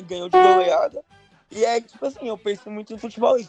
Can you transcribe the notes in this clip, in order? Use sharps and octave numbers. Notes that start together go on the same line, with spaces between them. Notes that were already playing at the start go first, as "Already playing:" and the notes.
F#4